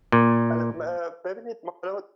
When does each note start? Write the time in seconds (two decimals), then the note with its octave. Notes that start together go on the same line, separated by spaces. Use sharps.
0.12 A#2